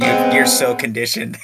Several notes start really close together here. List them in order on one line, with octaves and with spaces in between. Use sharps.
C4 B3 G#3